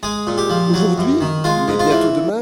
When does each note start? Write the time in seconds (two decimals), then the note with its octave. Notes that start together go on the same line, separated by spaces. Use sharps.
0.03 G#3 G#4
0.27 A#2
0.38 G4
0.50 F3
0.74 F#3
0.98 F#2
1.21 D#3
1.44 G#3 F4
1.68 G#2
1.80 F4
1.91 E3